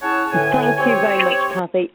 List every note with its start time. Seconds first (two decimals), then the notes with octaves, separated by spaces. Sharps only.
0.02 C#4 E4 G#4 C#5 F#5 A5
0.33 A2 D3 B4 G#5
0.79 C4 G4 C5 C#5